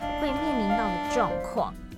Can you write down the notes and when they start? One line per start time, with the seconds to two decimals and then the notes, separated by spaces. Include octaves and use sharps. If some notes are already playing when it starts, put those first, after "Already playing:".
Already playing: D4 D#5 F5
0.09 D5
0.29 D5
0.50 D#5
0.70 F5
1.10 D5
1.30 C5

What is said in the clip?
会面临到的状况。